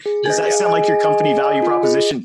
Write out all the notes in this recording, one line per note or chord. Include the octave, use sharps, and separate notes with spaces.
G#4
D#5 G#5
G#4
D#5 G#5
G#4
D#5 G#5
G#4
D#5 G#5
F4
G#4 D#5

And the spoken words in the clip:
Sure, Does that yeah. sound like your company value proposition?